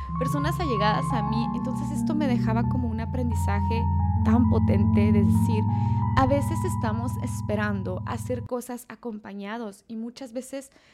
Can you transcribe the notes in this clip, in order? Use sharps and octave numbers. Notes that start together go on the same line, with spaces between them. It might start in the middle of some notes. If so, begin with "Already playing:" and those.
Already playing: C#2 C6
E3
C#6
C#3
C6
C#2
C#2 C#6
E3 C#6
C#3 C6
C#2 G#5
A#3 A5
G3
B2
C#2
A#3
G3
B2
C#2
F2 A5
G3
D3
F2
F2 A#5
G3 A#5
D3
A5
F2
G#2 G#5
A3
A#5
F3
B5
G#2
G#2
A3
F3
G#2
A#3 A#5
G3 A5
B2 G#5
E2 A#5
A#3 B5
G3
B5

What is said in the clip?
personas allegadas a mí, entonces esto me dejaba como un aprendizaje tan potente de decir, a veces estamos esperando hacer cosas acompañados y muchas veces